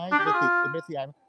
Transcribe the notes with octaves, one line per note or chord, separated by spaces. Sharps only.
D4
G4
G#4
F4